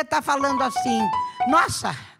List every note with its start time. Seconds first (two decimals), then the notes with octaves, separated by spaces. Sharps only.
0.40 C#6
0.49 B5
0.57 C#6
0.76 F#5
0.87 G5
1.00 A5
1.13 B5
1.40 F#5
1.49 G5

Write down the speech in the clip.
estar falando assim: nossa,